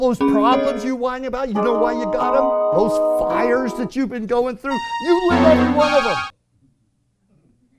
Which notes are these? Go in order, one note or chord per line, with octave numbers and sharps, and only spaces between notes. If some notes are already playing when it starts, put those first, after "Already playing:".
C#4 G#4 B5
C4 A4 C#5 D#5
B3
G#3 D4 G#4
D#4
G#3 B3 A#4 F#5
D#4
E4 F#4
A#5
F2 B3 C4 A4 C#5
G5 G#5 C#6 D#6 F6